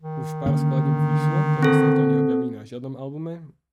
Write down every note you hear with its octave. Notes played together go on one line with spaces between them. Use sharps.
D#3
D3 A#3 C#4
C4 A4